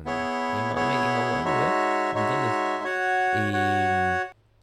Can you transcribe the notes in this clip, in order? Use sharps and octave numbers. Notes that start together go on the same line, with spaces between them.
B3 E4 G#4 C#5
B3 E4 G#4 C#5
G#3 D#4 F#4 C#5 E5
G#3 D#4 F#4 C#5 E5
F#4 C#5 F#5
F#4 C#5 F#5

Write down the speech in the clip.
Unidos. Y mami dijo, bueno, ve, ¿entiendes? Y, mm,